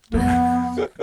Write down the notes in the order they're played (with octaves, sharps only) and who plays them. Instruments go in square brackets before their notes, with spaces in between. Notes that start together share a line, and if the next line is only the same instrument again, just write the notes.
[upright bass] F2 [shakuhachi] B3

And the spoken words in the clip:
对。